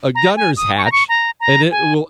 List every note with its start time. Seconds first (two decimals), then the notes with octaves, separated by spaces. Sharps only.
0.15 A#5
0.36 G#5
0.57 D#6
0.78 C#6
0.85 A#5
0.92 C#6
1.09 A#5
1.40 A#5
1.71 G#5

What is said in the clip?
a gunner's hatch, and it will